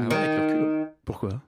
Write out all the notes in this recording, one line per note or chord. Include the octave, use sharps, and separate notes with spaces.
D#3 D#4